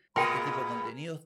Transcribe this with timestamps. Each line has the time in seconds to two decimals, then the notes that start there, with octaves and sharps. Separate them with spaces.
0.16 A2 G#3 B3 G#4 A#4 G5 B5 C6